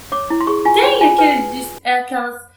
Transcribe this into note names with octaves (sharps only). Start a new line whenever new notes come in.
C#5 D6
E4
C6
G#4 C#6
F4 G#5
G#4 G5
F4 G#5
B4 G#5